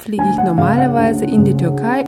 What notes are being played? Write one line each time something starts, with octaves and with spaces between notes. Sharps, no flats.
D2 G#5
F#5
C#3 F5
F#5
D2
C#3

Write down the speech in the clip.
fliege ich normalerweise in die Türkei